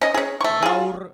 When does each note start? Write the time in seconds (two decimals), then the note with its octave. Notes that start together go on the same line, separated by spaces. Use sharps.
0.01 C#4 D#5
0.14 C#4 G#4
0.41 A3 C#6
0.63 F4 G#4